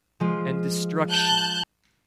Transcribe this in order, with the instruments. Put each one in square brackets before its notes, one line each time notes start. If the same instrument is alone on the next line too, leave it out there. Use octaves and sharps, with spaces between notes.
[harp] F3 G#3 F4
[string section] A5 F#6 G6